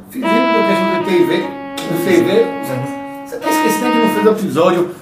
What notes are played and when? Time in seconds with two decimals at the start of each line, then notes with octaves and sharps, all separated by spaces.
0.23 E4
1.03 D#4
1.43 C#4
3.42 D#4
3.82 D#4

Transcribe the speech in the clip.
Fizemos da questão do TV. Do TV. Você tá esquecendo, a gente não fez o episódio.